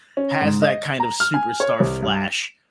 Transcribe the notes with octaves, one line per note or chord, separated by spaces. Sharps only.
C#4
G#2
D#5
A#5
F6
G#5
C#5
C2
G2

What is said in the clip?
has that kind of superstar flash,